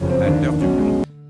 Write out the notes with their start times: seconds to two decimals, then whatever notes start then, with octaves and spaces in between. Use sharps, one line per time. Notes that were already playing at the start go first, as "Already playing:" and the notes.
Already playing: F#1 F2 C#3 F3 C#4
0.09 C4
0.26 D#2 D#3 D4
0.61 B1 B2 C#4
0.78 G#3